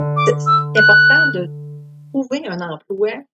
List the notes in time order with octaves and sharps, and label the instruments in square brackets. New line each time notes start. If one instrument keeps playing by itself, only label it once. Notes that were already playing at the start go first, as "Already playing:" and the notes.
Already playing: [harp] D3
[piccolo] D6
E6
F#6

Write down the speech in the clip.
c'est c'est important de trouver un emploi